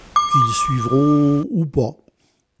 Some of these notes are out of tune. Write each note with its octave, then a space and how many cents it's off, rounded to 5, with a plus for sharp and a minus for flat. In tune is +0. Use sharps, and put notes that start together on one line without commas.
D6 +25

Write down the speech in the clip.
qu'ils suivront ou pas.